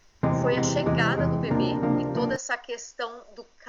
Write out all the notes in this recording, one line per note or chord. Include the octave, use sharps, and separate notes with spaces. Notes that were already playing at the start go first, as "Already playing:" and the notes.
E2 C3 E3 G#3
E2 C3 E3 G#3
E2 C3 E3 G#3
E2 C3 E3 G#3
C#2 C3 F3 A#3 D4
C#2 C3 F3 A#3 D4
C3 F3 A#3 D4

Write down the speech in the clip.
foi a chegada do bebê e toda essa questão do,